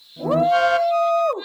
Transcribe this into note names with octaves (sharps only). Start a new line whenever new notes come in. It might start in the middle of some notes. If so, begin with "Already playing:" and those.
D#3 E3 B3 E4
C5 F5 C#6 F6 G6
D#6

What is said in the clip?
Du Woo!